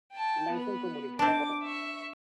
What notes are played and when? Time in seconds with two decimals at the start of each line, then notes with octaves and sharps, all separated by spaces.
0.13 G5 A5
0.51 B3 B4
1.19 C4 D4 D6
1.63 E5 C#6